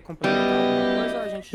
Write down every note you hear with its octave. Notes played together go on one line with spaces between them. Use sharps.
F#2 G3 B3 E4 G4 D#5